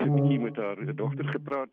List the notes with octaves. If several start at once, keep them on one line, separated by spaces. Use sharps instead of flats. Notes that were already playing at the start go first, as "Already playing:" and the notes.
D3
C#3
D3
D3
C#3
D3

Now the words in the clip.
'n bietjie met haar dogter gepraat,